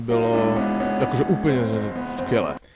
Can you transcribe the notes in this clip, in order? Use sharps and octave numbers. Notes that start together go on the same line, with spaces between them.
F#3 D#4 F4
C#2 D4 E4
C#2 B3 C#4
C#2 B3 C#4
C#2
C#2
F#1 C4
F#1 C4
F#1 B3
F#1 C4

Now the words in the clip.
bylo jakože úplně skvělé.